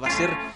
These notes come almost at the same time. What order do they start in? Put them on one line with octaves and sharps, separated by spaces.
F4 C#4 A3